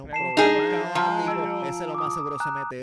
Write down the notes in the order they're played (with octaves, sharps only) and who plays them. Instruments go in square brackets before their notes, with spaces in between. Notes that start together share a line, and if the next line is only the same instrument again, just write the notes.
[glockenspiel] A5 C7 E7
[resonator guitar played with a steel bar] D#4 G#4
[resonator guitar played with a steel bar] F3 [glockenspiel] A#5
[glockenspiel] G#5 E6 D7
D6 D#6
G#5 A#5 F#6